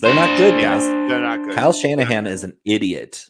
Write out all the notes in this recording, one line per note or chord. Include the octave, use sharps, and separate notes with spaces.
D4 C5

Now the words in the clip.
They're not good, Yeah, guys. They're not good. Kyle Shanahan is an idiot.